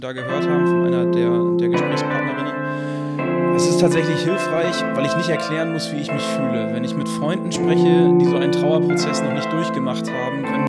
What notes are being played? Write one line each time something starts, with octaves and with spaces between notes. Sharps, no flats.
D5
F3 G#3 C4 C5 E5
D3 G#3 C4 B4 D5
A4 C5
B4 D5
C5 E5
D3 F3 G#3 C4 C5 E5
B4 D5
C5 E5
E3 A3 C4 C5 E5
C5 E5
D5 F5
E3 A3 C4 C5 E5
D3 F3 B3
B4 D5
F5
E3 A3 C4 C5 E5
F5
C5 E5
B4 D5
D3 A3 C4 A4 C5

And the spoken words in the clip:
da gehört haben von einer der, der Gesprächspartnerinnen. Es ist tatsächlich hilfreich, weil ich nicht erklären muss, wie ich mich fühle. Wenn ich mit Freunden spreche, die so einen Trauerprozess noch nicht durchgemacht haben, können